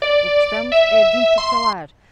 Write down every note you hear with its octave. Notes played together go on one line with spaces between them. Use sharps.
D5
E5
C6